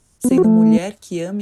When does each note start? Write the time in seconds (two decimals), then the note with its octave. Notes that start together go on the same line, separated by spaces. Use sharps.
0.24 B3
0.31 C4
0.38 F#4
0.44 A3